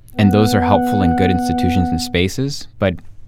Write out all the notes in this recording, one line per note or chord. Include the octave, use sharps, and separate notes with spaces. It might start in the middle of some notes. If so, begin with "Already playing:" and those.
B3 F#5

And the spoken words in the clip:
and those are helpful and good institutions and spaces. But